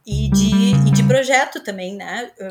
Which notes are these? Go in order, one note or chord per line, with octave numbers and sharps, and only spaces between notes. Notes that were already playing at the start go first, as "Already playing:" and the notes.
C#2
G3
G3
C#3
G3